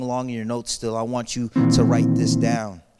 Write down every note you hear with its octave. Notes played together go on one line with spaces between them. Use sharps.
A#2 D#3 E3 C4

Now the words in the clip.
along in your notes still, I want you to write this down